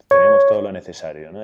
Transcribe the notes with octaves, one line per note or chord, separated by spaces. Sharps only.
C#5